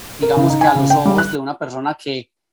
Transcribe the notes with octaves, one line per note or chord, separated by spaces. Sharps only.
A#4
C#3
D#4
G#5
C#3
G5
G3
F#6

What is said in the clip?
digamos que a los ojos de una persona que